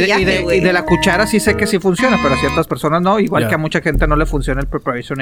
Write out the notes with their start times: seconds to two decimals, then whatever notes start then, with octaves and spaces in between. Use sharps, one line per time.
0.21 C2 C#3 B3 D#4
0.64 F3
0.88 A#1 D#3 A#5 A6 B6
1.47 E2 A2 A3 G#4 A#4
1.99 D2 A#3 B3 C6 D#6
3.94 E1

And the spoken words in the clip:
maquillaje, y, de, güey. y de la cuchara sí sé que sí funciona, pero a ciertas personas no. Igual que a mucha gente no le funciona el Preparation